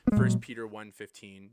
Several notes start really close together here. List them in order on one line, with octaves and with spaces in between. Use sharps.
B3 G#3 A#2 F#3